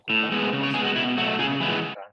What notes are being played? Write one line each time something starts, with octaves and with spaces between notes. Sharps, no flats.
A2
G#3 B3
C#3
C#5
G#3 B3 G#4
F#4
B2 E4
F#3 A3 F#4
C#3 G#4
E3 G#3 B3 E4